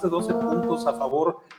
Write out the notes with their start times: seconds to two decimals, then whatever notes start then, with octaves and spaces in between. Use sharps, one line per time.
0.19 A3
0.30 A#3
0.41 A#3
0.52 A#3
0.63 A#3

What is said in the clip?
de 12 puntos a favor